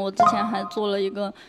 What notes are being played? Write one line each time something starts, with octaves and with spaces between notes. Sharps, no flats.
F5 C6 D#6